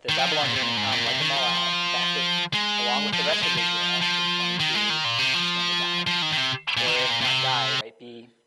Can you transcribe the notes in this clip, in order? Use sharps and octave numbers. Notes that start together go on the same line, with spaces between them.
D#3
F3
D#3
C3
A#2
C3
A#2
G#2
A#2
C3
D#3
F3
G#3
F3
G#3
F3
F3
F3
D#3
G#3
D#3
A#2
C3
F3
F3
D#3
D#3
C3
A#2
D#3
C3
A#2
A#2
C3